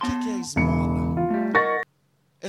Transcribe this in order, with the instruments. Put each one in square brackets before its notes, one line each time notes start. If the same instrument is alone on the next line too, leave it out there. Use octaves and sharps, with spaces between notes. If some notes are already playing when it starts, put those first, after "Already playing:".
[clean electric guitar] B3 A5 C6
[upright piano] E1 C#7 [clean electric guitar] C#3 E3
[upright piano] F4
[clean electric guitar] G3 A3
[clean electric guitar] A#4 D#5 F#5 [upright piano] C#6 A6 A#6